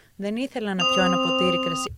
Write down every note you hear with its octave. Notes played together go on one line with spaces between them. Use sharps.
C4 D#6 F7